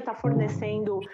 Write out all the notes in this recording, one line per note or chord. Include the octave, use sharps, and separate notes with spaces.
C#3
E3
G#2